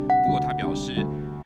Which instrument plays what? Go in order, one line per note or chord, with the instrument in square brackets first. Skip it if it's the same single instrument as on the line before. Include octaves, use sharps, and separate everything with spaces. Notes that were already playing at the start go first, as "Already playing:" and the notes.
Already playing: [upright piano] D2 C3 G3 D4 G4
[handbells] F#5
[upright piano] D2
C3 G3 D4 G4
D2